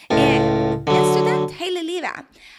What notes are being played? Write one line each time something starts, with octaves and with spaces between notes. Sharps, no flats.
C#2 A2 F4
D3 F#3